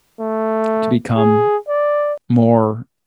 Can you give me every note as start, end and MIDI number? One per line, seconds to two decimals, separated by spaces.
0.20 0.93 57
1.17 1.57 68
1.68 2.14 74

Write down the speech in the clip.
to become more